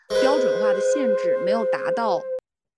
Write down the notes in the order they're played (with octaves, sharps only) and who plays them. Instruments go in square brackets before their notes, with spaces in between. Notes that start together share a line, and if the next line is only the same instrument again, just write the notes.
[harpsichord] G#3 B4 [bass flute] C5